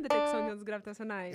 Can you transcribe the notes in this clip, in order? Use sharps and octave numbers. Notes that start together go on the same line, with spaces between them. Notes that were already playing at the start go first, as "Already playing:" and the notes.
D4